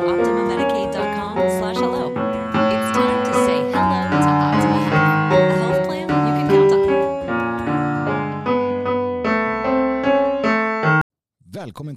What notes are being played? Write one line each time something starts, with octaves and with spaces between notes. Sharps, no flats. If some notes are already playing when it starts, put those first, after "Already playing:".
Already playing: F3
A#3
C#4
G#3
F#3
B3
A2
A2
B3
B3
F#2
D3
G#2
D#3
F#3
F#3
D3
G3
C#4
A#2
D3
G#3
B3
B3
A3
C4
C#4
A3
D#3